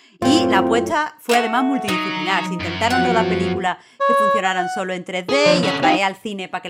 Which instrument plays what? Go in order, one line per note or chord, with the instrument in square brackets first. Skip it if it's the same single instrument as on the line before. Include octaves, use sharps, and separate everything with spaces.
[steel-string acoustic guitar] F#2 A2 [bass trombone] C4 [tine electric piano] F4 G5
[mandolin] A3 D#4 F#4
[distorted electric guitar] F#3 [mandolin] D#4
[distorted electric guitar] F#2
[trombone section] F3 B3 F#4 [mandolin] F#5
[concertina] C#5
F#5
[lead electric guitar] G#4
[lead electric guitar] D#2 F3 [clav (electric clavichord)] C#5
[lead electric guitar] D3 C#4
[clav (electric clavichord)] C4 G4 [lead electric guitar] D#4 F4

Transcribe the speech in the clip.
y la apuesta fue además multidisciplinar. Se intentaron rodar películas que funcionaran solo en 3D y atraer al cine para que